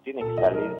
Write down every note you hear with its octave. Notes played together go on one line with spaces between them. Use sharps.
A#2 A4
C2 D#5
F#3 A#4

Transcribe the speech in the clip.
tiene que salir